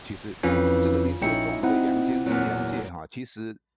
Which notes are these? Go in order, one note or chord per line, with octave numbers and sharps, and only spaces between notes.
F2 E3 F3 C#4 F4
A#1 C#4 D#4 E4 G5 C#7
C4 D#4 E4 F#5
E2 A#2 F#3